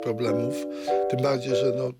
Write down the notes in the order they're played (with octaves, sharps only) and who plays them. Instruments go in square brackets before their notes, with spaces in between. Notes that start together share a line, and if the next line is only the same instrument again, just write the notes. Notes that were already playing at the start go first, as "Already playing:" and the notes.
Already playing: [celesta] E4 A4 D5 F5
D4 F#4 B4 D5
G4 B4 D5 F#5
G4 B4 D5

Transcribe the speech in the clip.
problemów. Tym bardziej, że no,